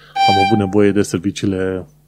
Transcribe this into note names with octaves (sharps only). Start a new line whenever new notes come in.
G5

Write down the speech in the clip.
am avut nevoie de serviciile